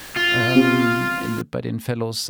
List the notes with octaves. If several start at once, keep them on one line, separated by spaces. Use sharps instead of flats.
F4
C3